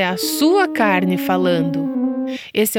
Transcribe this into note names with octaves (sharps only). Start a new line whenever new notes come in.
A4
D#4
D4
C#4
C4
C#4
C#4
C4
B3
C4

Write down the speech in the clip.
é a sua carne falando. Esse